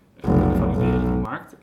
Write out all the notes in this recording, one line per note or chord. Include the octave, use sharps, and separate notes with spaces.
F1 B1
B1